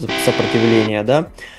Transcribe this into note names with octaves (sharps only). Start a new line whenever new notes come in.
E4 G4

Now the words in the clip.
сопротивления, да.